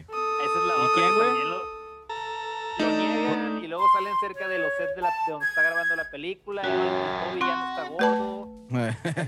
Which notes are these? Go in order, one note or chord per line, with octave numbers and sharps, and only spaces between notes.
A4 D#6
A4 A#5
A3 D4 D#4
C6
C#5
A5
G#6
F#2 C#4 F#4 G4 E5
C4 F#4 C6 C#6 F#6
A3 B4 A5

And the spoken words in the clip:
Sí. Esa es la ¿El otra quién, que güey? Lo... niegan y luego salen cerca de los sets de, la, de donde está grabando la película y luego el, el Toby ya no está gordo.